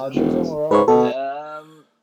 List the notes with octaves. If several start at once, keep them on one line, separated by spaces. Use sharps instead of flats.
E1
G#2 B4 C#5
B2 A4